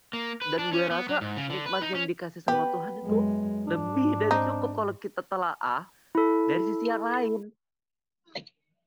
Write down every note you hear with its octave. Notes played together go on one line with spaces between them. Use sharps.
A#3
B4
D4
C#4
B3
F#3
G#2
C#3
D3
B4
D#4
C#4
B3 G4 B4
F#2 G#3
G#2 D4
C4 D#4
E4 A4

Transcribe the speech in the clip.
Dan gue rasa nikmat yang dikasih sama Tuhan itu lebih dari cukup kalau kita telaah dari sisi yang lain.